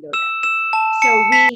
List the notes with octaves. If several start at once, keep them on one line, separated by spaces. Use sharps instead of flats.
E6 E7
E6 E7
A5
A5 C#7
A5 B6